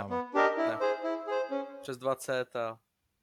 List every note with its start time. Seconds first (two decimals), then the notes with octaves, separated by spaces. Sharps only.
0.10 B3
0.34 D4 G4 A#4 D#5
0.57 E4
0.81 G#4 C5
1.04 E4
1.27 G#4 C5
1.51 C#4